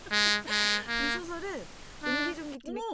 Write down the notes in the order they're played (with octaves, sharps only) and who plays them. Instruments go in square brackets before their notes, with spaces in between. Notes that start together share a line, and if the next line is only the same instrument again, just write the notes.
[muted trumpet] G#3
G#3
A#3
D4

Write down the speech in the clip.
이 소설은 옹기종기팀의!